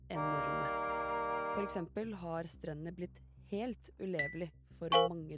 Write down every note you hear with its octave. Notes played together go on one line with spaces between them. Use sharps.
D#3 G3 A#3
B6
A#4 C5 F5 G#5 C#6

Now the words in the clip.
enorma. För exempel har stränderna blivit helt olevliga för många